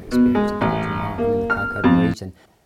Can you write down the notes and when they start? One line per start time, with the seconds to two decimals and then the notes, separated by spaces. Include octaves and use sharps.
0.11 B2
0.35 G#3
0.61 A1
1.18 A#3
1.50 F6
1.84 F2